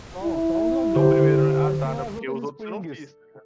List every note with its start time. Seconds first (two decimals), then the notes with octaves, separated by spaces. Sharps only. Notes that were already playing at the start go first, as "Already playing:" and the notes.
0.24 E4
0.96 D3 G4 C5